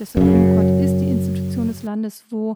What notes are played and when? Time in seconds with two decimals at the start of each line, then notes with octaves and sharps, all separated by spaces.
0.17 F#2 C#3